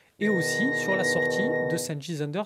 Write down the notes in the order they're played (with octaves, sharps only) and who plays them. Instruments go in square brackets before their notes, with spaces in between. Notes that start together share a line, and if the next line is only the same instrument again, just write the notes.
[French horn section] E2 B2 D#3 [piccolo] A#6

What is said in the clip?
et aussi sur la sortie de Sanji Zunder.